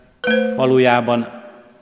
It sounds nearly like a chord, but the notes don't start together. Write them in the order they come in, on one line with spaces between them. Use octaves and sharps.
B4 A3 C5